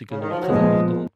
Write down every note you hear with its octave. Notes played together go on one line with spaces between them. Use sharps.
C#3
D#3
F3
F#3
A#2 F3 G#3 B3